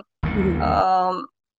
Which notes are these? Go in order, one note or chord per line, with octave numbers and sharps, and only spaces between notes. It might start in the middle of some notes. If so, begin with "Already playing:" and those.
G1 D#2 D#3